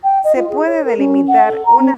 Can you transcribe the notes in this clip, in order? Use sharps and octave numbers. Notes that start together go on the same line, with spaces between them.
G5
D#5
F4
G#4
C#5
A#4
C#4
F#5
A4
A#5
C4